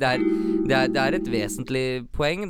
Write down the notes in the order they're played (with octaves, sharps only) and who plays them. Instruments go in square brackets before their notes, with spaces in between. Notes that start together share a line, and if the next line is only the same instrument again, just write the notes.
[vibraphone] G3 A3 D#4 E4 F#4 G4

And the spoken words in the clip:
det er, det er, det er et vesentlig poeng.